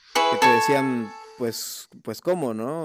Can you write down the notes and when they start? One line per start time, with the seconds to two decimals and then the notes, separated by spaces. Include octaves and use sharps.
0.15 E4 G#4 B4 C#6
0.42 A4 G#5 C#6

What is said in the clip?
que te decían, pues, pues cómo, ¿no?